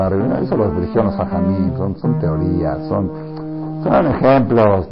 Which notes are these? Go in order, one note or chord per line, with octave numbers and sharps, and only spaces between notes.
C3
A3
G3
G3
C3
D#3
D#3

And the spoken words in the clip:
Eso lo dijeron los hajamim, son, son teorías, son, son ejemplos.